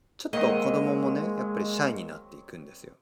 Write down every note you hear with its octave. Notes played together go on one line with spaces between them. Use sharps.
D#3 F#3 G#3 A#3 C4 D#5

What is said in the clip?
ちょっと子供もねやっぱりシャイになっていくんですよ。